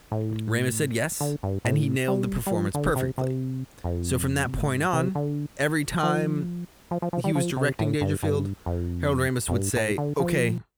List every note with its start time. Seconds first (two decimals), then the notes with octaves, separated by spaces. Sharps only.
0.12 A2
1.21 D3
1.43 G2
1.65 A2
2.08 G3
2.46 G3
2.53 F3
2.74 D3
2.96 C3
3.18 C3
3.84 F2
4.46 C3
4.59 A2
4.71 G2
4.93 C3
5.15 D3
6.03 F3
6.91 F3
7.02 F3
7.13 F3
7.24 G3
7.35 F3
7.57 C3
7.79 A2
8.01 G2
8.23 G2
8.66 F2
9.49 F2
9.54 G2
9.76 A2
9.98 D3
10.20 F3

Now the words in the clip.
Ramis said yes, and he nailed the performance perfectly. So from that point on, every time he was directing Dangerfield, Harold Ramis would say, Okay,